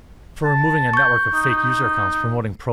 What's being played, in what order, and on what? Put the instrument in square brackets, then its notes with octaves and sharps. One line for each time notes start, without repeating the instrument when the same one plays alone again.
[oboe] A5
[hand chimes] C#6 G6
[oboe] D#4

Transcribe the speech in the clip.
for removing a network of fake user accounts promoting pro